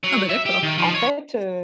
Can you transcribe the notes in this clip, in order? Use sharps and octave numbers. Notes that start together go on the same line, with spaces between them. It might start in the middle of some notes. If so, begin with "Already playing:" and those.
F#3
E5
G4
D#3
F3
C#5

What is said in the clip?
Ah, bah d'accord. En fait,